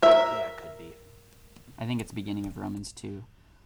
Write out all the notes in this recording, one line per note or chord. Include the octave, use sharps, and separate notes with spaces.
A#4 E5